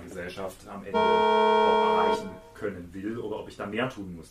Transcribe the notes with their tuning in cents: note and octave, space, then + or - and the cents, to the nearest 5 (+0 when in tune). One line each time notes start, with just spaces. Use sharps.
A3 -30 A#4 +0